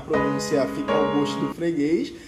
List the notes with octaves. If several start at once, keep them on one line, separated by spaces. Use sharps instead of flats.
G#3 B4 D#5
C#3
G#3 A#4 C#5
C#3